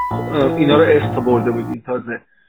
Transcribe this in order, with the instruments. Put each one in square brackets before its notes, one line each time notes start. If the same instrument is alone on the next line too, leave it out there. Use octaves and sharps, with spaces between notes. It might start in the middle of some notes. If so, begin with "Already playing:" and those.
Already playing: [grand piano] B5
[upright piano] A#1
E3
G#2
A#1
A#1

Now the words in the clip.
اینا رو است برده بودین تازه.